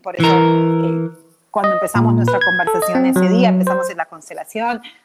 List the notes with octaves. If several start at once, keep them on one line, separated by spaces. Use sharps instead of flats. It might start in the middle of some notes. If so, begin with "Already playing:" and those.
E3 A#4
D#5
A#2
B4
G#6
A4
D#5
C4
F#3
C5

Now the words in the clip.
por eso eh, cuando empezamos nuestra conversación ese día, empezamos en la constelación,